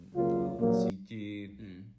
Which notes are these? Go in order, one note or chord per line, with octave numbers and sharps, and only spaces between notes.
C#2 C#3 F#3 A#3 F4
A#1 A#2 F#3 A#3